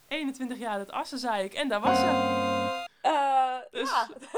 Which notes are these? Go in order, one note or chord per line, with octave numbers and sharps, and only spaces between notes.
G2 A#3 C4 C#4 C5 F5 F#5 D#6